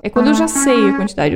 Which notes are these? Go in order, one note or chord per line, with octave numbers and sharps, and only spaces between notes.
A3
C#4
C#4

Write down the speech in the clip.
É quando eu já sei a quantidade.